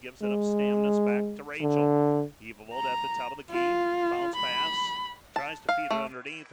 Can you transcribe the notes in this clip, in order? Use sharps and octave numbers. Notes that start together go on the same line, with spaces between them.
G#3
D3
A#5
F4
B5
A5
F5
A3